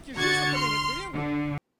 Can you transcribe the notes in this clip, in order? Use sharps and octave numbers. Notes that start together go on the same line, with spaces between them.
D3 F#4 G#6 A6 C#7
C6 F6
D3